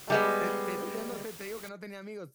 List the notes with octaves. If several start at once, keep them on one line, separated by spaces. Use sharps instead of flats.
G3 G#3 B3